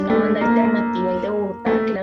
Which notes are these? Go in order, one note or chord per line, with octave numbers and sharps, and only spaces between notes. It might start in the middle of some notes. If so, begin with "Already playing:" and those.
Already playing: D4
A3
A#3
A3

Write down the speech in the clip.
una banda alternativa y de Bogotá, que la